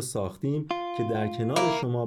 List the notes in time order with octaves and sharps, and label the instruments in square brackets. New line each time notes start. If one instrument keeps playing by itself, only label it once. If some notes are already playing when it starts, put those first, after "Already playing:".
[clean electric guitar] F4
[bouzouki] A#3 [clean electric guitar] E4